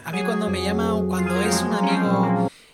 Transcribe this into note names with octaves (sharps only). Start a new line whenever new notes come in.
F#3 G#4
F#4
F#3
G#4
F2 G#4
F#3
F2
F2
F2 F4
G#4
F#3 A#4
C4
F3 G#3
F3 A#3
C#4
F3 C4
A#2
F3 A#3